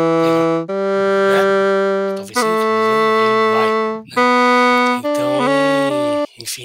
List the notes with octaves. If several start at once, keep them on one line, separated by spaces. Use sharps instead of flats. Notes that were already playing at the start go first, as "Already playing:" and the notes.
Already playing: E3
G3
B3
A3
B3
D4
B3
C#4
D4